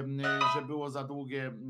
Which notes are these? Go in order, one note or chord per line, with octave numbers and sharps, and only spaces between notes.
A3 D#5 F#5
A3 B5 D#6